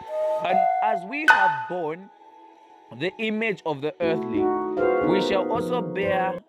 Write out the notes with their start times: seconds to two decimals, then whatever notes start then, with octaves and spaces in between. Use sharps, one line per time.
0.09 D#5
0.50 F5 F#5
1.28 A5 D#6 F#6
4.02 A3 E4 F#4 A4
4.34 D#4 F#4
4.77 F4 F#4 G#4 B4 C5 F5
5.01 B3 D#4 A#4
5.55 F3
6.03 C5 C#5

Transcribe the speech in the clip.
And as we have borne the image of the earthly, we shall also bear